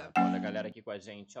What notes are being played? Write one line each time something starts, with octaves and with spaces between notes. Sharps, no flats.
F#3 A#3 C#4 F#5